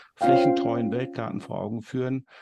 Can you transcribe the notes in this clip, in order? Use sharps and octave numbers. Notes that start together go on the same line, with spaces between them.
C4 C#4 F4 C5 F5 G5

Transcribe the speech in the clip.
flächentreuen Weltkarten vor Augen führen.